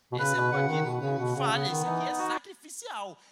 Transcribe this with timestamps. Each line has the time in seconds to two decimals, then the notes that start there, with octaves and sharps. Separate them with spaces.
0.12 B2
0.18 C#3 B4
0.35 B2
0.52 C#3 F#5
0.68 D#3
0.85 B2 B4
1.01 C#3
1.18 B2 F#5
1.36 C#3
1.52 C#3 B3
1.69 D#3
1.84 E3 D#4
2.19 F#4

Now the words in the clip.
Esse amor aqui não, não, falha, isso aqui é sacrificial.